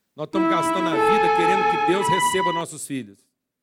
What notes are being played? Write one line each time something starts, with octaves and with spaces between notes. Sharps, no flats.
E4
A4 G#5
B5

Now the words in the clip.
Nós estamos gastando a vida querendo que Deus receba nossos filhos.